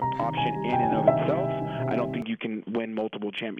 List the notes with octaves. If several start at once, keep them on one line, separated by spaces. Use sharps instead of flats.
C3 A#5
D#3
C3 G#5
G3
C3 G5
G#5
D#3 G5
C3 E5
G3
C3
D#3
C3
G3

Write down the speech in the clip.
option in and of itself, I don't think you can win multiple champ.